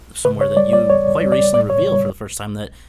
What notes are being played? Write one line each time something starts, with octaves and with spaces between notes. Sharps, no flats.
C#3 B4
C#5
G3 D5
D5
E2 C#5
G3
D5
A2 D5
C#5
G3 C#5